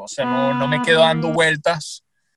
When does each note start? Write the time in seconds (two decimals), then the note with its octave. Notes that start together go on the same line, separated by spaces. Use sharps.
0.21 B3
0.87 A#3